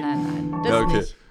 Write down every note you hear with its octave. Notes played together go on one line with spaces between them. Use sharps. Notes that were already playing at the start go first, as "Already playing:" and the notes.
Already playing: D3 A5
E2
E2 A5 C#6
A5 C#6
C#6